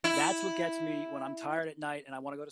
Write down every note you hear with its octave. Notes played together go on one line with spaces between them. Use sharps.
E4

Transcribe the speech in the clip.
That's what gets me when I'm tired at night and I want to go to